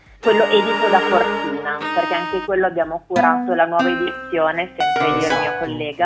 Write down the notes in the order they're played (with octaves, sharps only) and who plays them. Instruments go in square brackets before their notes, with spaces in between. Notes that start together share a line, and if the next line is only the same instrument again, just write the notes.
[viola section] G#3 D4 A#4 [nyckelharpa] A#5
[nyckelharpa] D#4
[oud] B3
[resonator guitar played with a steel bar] C4
[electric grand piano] F#5
[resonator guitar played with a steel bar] D3 A#4
B4 G#5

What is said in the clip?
quello edito da Cortina, perché anche quello abbiamo curato la nuova edizione, sempre io esatto, e il mio esatto, collega.